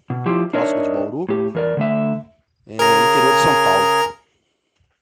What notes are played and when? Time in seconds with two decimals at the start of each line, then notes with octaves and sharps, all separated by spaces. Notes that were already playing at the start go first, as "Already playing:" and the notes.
0.10 B2
0.26 F3 E4 F4 G4
0.53 D4 D#4 A#4 C#5 D#5 E5
1.29 A2 G4
1.55 E2 A#4 D5
1.77 D3 A3 E5
2.79 C#3 G#4 A#4 G#5 A#5